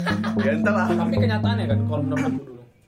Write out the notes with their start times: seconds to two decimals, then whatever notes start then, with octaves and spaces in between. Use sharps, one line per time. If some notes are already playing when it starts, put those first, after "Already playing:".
Already playing: F3
0.10 G#2 A3
0.37 G#2
0.64 G#2
0.90 F3
1.17 G#2
1.43 G#2 A#3
1.71 G#2
1.97 D3 C4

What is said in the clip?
ya entahlah. tapi kenyataannya kan kalau menurut aku dulu